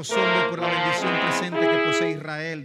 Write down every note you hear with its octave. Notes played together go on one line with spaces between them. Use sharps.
A2 A3 A#3 A#4 C5
A#2 F3
E3 G#3 B3 C4
E4 G#4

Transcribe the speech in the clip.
asombro por la bendición presente que posee Israel